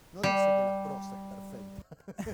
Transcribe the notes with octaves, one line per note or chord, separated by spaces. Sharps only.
G3